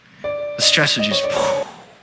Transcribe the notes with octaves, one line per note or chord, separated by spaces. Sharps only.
D5
D#5
D#5
C#5
D5
C#5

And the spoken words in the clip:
the stress would just, whew.